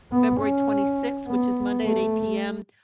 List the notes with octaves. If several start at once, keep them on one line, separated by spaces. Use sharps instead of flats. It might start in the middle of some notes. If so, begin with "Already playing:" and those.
B3
C#4
B3
A3